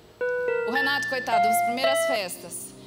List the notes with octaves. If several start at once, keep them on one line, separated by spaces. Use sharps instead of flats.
B4
A#4
A6
F5
E5